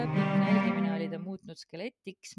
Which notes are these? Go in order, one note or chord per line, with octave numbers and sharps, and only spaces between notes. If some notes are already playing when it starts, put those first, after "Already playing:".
Already playing: C3 D#3
G3
G3 A#3